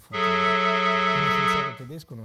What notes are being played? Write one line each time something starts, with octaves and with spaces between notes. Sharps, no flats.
F#3 G#4 A4 E5